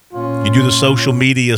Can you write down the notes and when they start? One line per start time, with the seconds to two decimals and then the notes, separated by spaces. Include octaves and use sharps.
0.13 A#2 C#4 F4